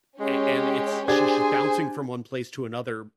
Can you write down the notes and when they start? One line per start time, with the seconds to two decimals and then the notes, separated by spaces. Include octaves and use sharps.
0.20 G#3 C#4 G4
1.08 D4 G4 G#4 C5 G#5 G#6